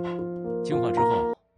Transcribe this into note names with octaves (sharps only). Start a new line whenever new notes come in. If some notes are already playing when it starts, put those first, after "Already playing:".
Already playing: F3 F4
F4
A#3
F4
A#3 A#5